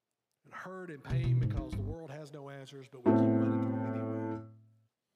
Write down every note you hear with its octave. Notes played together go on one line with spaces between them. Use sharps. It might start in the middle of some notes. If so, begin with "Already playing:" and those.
C3
B2
G#2
D#4
G1
A2 A3 B3 C4